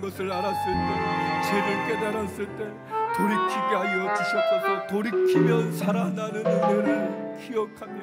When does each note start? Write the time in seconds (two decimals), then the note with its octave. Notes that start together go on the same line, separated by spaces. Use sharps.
0.32 G#5 A5
0.74 F2 D#3 C5
2.92 A4
3.07 A#4
3.32 F#4
3.48 C4
3.82 F5
4.05 G#3
4.17 F5
4.36 E5
4.63 G4
5.12 F#4
5.35 E3 D4 G4
5.81 F#3
6.45 F3 B4 C5 E5
6.62 F3 G#3 C5 G#5 D6
6.86 D4 E5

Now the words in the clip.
것을 알았을 때, 죄를 깨달았을 때 돌이키게 하여 주시옵소서. 돌이키면 살아나는 은혜를 기억하며